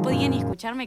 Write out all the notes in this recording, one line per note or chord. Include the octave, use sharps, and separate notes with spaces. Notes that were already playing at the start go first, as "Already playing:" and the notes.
Already playing: D#3 F3 F#3 G#3
F#2 A#2